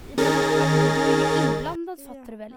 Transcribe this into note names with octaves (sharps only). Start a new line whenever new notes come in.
D#3 C#4 G#4 A#4 A6 A#6